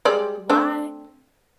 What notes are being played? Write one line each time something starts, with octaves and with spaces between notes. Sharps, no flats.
G3 G#3 D5
A3 C4 D4